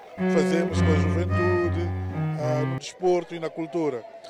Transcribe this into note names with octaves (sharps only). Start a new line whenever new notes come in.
F#3
F#2 F3
G2 D#5
F#2
D#3
C3